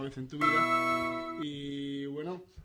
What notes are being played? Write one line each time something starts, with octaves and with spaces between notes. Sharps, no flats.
B2 E4 E5 C#6 E6